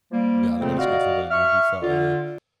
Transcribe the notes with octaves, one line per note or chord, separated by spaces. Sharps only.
F3 G3 A#3
F2 A#2 C#3 A3 C4
F#4 D5 D#5 F5
E5 C#6 F6
D3 F4